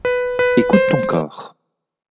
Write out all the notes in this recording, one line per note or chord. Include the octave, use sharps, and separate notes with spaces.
B4
B4
C5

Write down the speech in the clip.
Écoute ton corps.